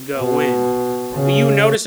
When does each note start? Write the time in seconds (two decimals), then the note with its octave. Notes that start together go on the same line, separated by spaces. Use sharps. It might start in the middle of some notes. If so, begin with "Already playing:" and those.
0.18 B2
1.14 C#3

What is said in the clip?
go in. But you notice